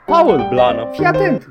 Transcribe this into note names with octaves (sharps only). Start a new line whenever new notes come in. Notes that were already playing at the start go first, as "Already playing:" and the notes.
G3 F#5
F#5
G3 G5
D#5
C4 D5
D#3
C5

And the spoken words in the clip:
Paul, Blană. fii atent.